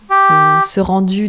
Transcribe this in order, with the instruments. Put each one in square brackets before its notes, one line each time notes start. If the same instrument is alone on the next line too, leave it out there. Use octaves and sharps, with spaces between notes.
[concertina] G4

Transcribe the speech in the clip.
ce, rendu